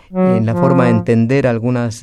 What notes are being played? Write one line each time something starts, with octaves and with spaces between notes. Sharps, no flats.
F#3
F3